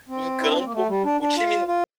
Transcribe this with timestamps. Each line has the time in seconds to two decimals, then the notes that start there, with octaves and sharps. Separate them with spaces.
0.09 C4
0.41 E4
0.49 D4
0.57 C4
0.64 A#3
0.73 A3
0.88 G3
1.04 D4
1.21 D4
1.37 F4
1.68 F4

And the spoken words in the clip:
em campo. O time,